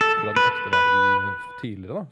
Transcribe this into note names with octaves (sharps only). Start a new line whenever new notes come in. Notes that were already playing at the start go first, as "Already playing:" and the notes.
A4
B4
B4